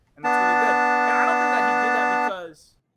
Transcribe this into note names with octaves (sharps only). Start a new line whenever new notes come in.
B3 D4 A5